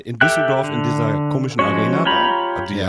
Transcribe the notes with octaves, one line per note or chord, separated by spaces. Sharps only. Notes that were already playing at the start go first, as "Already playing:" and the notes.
G4 A4 E5 G5 F#6
D3
F3 G#3 C#4 F#4 C#5
F4 G4 C#5 A#5 B5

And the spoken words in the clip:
in Düsseldorf in dieser komischen Arena da, also die ja,